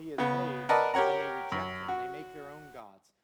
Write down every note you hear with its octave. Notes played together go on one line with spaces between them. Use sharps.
C#3 B3
A#4 B4 D5 D#5 F#5 A5
G4 A#4 C#5 F#5 A#5
F#2
F#4